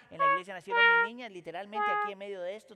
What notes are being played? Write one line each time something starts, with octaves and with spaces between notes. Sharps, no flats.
C#5
A#4
G#4